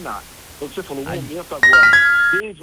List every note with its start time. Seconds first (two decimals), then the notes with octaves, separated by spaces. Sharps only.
1.63 A#6
1.73 F6
1.83 B6
1.93 G#6